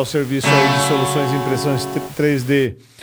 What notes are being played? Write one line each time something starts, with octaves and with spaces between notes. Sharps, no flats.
C#3 F#3 A3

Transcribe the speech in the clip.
o serviço aí de soluções de impressões 3D